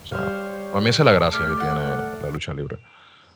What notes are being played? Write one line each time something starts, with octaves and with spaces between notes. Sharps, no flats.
G3 C5 C#5 F5
G#4 A5
A3 G4 D5 F6
D5 F#5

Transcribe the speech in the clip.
O sea, para mí esa es la gracia que tiene la lucha libre.